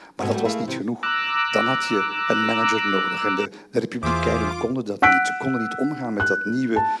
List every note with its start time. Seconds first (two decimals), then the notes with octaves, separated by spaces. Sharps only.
0.20 G#2 B2 D3 C4 A4 G#5
0.34 G3 A3 F#4 A4
0.45 A3 A#3 E4 G#4
0.63 C3 E3
1.03 A#5 D6 E6 F#6
4.03 E2 E3 F4 G#4 C5 E5 C6 D6
5.02 F#5 E6 F#6 B6 D7
6.20 F#6
6.76 A5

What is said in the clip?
Maar dat was niet genoeg dan had je een manager nodig. En de, de, republikeinen konden dat niet. Ze konden niet omgaan met dat nieuwe,